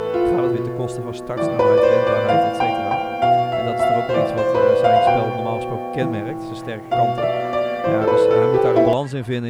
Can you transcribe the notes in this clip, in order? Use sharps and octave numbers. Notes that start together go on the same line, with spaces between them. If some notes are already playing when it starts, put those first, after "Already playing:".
Already playing: A2 E3 A4 B4
F4
B2
A2 D5
E3
B4
D5
C5
D5
A2 E3 F5
G5
G5
B2 F5
E5
E5
F5
C5
A2 E3 D5
C5
B4
C5
F5
F5
B2 G5
A2 E3
B2 F5
D5
E5
D5
A2 E3 C5
A4
B4
A4
G4
A2 E4